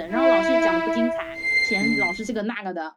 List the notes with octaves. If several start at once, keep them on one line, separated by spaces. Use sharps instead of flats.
E4
C7